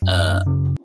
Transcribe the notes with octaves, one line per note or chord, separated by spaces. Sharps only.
F#2
C#3